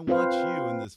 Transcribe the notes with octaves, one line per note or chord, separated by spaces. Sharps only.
C4 F4 B4 C5 F5